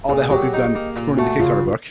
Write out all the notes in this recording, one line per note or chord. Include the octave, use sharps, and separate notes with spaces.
A#2 G#4
F#3 G4
D#4
A#3
A#2
A3 F#4
C#3 F4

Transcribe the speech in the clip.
all the help you've done promoting the Kickstarter book.